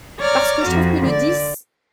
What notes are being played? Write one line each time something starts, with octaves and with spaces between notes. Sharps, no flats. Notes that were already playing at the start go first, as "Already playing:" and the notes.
C#5 D5 A#5 D6 F6
F2 F#4
D3 D5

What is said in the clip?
Parce que je trouve que le 10